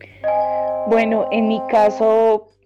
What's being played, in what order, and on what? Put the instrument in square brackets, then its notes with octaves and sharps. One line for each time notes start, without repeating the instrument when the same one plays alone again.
[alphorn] C4 [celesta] D#5 G#5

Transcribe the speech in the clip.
Bueno, en mi caso,